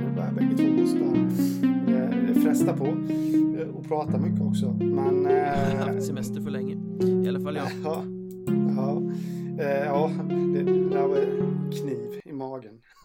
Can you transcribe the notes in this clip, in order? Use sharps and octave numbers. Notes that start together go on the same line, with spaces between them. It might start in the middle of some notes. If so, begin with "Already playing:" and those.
Already playing: C#3 F3 G#3 A#3
A#3
C4
D#4
F4
E4
B2 F#3 D#4
C#4
C4
A#3
B3
D4
C#3 E3 G3 E4
D#4
D#4
D#4
A2 F3 G#3
F4
F#4
G4
A#2 F3 G#3
A#2 F#3 F#4
C#3 F3 G#3 F4
D3 F#3 E4
F4
F#4
G4
G#4
D3 F#3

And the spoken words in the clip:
Nu börjar bägge två hosta här. Det, det frestar på. Eh, och prata mycket också. Men... Jag har haft semester för länge. I alla fall jag. Ja. Ja. Eh, ja, det, det där var kniv i magen.